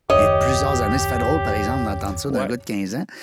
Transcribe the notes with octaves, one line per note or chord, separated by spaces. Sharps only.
F#1 D#2 G4 C#5 D#5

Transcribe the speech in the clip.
Il y a plusieurs années. Ça fait drôle, par exemple, d'entendre ça d'un Ouais. gars de 15 ans.